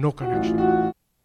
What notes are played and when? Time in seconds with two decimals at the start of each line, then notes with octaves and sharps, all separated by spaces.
0.21 F#4
0.32 A1 A2 E3 F4
0.58 F#4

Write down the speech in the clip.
no connection.